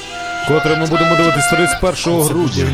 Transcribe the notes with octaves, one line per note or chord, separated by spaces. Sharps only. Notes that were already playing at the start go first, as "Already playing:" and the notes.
F5
E5
F5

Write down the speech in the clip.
котрий ми будемо дивитись 31 Це буде грудня.